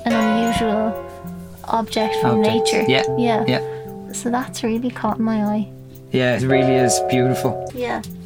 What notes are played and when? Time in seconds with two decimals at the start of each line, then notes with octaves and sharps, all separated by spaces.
0.10 C#4 F4 B4
1.95 A4 G5 A5
6.49 F#4 C5 C#5 D#5 E5 F#5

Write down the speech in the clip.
an unusual object from nature. Yeah. Yeah. Yeah. So that's really caught my eye. Yeah, it really is beautiful. Yeah.